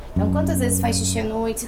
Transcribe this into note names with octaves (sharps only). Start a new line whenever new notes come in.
F#2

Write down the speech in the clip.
Então, quantas vezes faz xixi à noite?